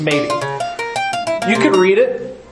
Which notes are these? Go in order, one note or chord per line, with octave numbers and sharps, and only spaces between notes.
D5
F4
C#3
F5
A#4
G5
F5
E4
A#3
C3
A#5